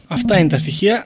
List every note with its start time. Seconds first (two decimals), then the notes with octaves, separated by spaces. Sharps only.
0.16 B3
0.25 A#3
0.33 D#3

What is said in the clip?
Αυτά είναι τα στοιχεία.